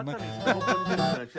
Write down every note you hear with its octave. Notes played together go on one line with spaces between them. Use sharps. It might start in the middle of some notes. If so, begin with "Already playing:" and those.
A2
G3
C#5
F#3
B1 D#3 A3 E4 G4 F#5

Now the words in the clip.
Exatamente, né? você pegou um ponto interessante.